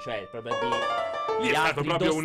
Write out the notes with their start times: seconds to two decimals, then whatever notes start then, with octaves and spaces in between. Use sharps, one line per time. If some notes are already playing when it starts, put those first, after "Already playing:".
Already playing: D5
0.51 C#5
0.62 A#4
0.72 C#5
0.82 D5
0.90 F5
0.98 E5
1.14 D5
1.28 A4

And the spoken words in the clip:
Cioè, proprio di. Lì è stato proprio un...